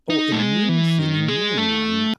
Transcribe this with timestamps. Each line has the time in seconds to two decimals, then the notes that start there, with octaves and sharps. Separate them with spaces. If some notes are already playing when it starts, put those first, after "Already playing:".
0.10 D#4
0.32 A3
0.39 G#3
0.69 E3
0.99 D#3
1.28 G#3
1.58 A3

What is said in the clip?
Oh, in München, in Mingern.